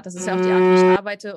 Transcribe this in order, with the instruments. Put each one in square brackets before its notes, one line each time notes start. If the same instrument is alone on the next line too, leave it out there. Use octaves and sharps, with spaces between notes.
[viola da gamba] F#3